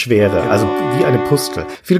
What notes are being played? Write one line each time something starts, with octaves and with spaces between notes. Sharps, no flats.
D4 F#4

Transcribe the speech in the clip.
Schwere. genau. Also wie eine Pustel. Viel